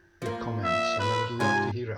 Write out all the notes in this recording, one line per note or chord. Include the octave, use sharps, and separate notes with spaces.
F3 A#3
E5
B4
G#2 C3 F4 G#5